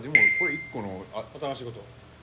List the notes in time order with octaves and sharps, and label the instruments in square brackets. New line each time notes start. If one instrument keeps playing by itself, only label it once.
[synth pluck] C7